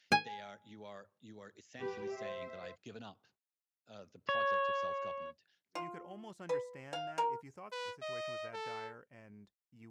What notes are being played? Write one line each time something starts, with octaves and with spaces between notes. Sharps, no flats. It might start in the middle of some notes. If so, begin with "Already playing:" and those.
G#5
G4 B4
C5 E5
C#5
F4
B4
F5
A#4
B4
D#5
A4